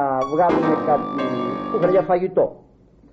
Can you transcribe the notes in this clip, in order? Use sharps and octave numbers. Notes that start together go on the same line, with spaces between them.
C#6
D#2 G#2 C3 A#3 C4 G4 B4
G1 A#2 B3 C4 D#4 D6
D#4 C5 C#5
D#3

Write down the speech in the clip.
βγάλουν κάτι που είχαν για φαγητό.